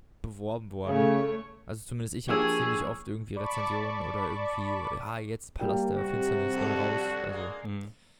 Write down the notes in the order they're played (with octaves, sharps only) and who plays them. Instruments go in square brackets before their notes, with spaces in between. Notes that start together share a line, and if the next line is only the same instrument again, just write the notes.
[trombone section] C#3 [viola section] A3 C#5
[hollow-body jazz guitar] F3 D4 [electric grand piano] A#3 G4 E6 [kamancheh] G#4 [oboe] C#5
[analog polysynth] D5 A5 B5 C#6 D6
[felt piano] G3 G5 [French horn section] A#3
[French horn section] C3 [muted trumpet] F#4
[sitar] F2 D3 A4
G#3 A#3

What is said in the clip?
beworben worden. Also zumindest ich habe ziemlich oft irgendwie Rezensionen oder irgendwie, ja, jetzt Palast der Finsternis neu raus. Also Mhm.